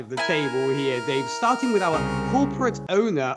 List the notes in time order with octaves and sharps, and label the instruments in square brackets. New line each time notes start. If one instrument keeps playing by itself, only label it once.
[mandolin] E4 G#5 [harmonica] A#4
[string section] C2 [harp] C#3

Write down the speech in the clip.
of the table here, Dave. Starting with our corporate owner